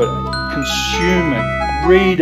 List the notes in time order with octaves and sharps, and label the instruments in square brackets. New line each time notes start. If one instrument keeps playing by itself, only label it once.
[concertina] A4 [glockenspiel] D#6
[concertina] E4
[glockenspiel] F#6
[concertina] E5
[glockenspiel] D#7
[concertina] G#5
[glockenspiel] D#7
[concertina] A4 [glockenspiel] C#7
[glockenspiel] B6
C#7
[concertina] E4
E5
G#5
F#4